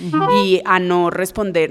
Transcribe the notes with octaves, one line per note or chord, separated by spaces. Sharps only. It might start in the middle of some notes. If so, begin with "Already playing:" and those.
D#4
G4
B4